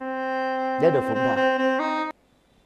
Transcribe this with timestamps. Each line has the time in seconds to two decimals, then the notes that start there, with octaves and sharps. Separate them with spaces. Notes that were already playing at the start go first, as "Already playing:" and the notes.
Already playing: C4
1.14 C4
1.36 C4
1.58 C4
1.80 D#4